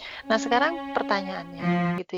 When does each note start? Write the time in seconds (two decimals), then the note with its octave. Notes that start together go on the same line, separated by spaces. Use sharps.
0.24 C#4
1.61 F3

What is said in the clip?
Nah, sekarang pertanyaannya gitu